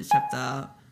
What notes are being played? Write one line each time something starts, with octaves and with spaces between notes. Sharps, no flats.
G#5